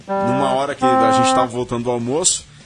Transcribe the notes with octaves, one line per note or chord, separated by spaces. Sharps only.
G3
C4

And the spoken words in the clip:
numa hora que a gente estava voltando do almoço